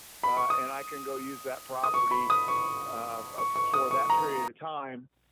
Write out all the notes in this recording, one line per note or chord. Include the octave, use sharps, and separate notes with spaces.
B5
C#6
D#6
D#6
C#6
B5
D#6
C#6
C#6
C#6
D#6
C#6
A#5